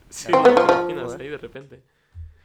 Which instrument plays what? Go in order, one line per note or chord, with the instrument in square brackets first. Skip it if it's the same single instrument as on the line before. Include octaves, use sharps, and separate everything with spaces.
[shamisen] C4
B3
F3
F3